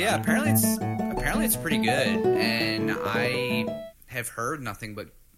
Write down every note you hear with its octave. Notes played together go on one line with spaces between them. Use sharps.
A2
A3
A2
A3
A2 F#5
A3 F#5
B2 A5
A3
B2
A3
B2 F#5
E5
A3 D5
A4
B2 F#4
E4
A3 D4
D2 E4
D3 A3
D2 B4
D5
D3 A3 B4
D5
D2 B4
D3 A3
D2 E5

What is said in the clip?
Yeah, it. Yeah, apparently it's apparently it's pretty good, and I have heard nothing but